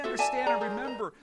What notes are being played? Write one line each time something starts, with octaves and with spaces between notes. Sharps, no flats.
F4 F#4 A4 E5
D5 E5 G#5 A5
G#4 D5 G#5 A#5
G#4 A#4 C5
B4 D#5 A#5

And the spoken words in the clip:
understand and remember